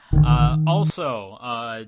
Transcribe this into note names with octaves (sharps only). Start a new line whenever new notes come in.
A1 G2 D3 D#3